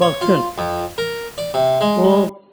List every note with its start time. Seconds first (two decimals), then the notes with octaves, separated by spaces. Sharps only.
0.02 C#5
0.21 F4
0.58 F2
0.98 A#4
1.38 D5
1.54 C3
1.81 G#3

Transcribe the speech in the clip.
baktın. O